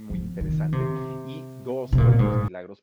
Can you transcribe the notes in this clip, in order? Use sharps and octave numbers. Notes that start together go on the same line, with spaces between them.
F3
D#3
C3
C3
A#2
G#2